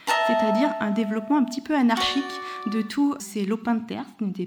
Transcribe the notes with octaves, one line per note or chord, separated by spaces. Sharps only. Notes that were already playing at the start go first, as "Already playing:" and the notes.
D#5 E5 A5 A#5
F#4 D5